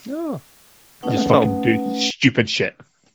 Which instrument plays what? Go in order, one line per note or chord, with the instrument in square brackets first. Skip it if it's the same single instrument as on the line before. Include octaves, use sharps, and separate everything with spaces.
[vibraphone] A3 C#4 D#4 B4 F#5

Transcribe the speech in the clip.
No. Just at all. fucking do stupid shit.